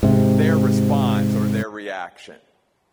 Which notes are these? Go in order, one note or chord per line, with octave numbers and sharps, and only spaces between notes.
G#2 C3